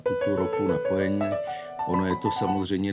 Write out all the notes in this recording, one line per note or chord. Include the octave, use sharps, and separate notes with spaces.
B4
C#5
A4
A4
B4
C#5
D5
E5
D5
F#5
A5
B5
B5
A5
F#5
F#5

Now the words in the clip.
tuto ropu napojeny. Ono je to samozřejmě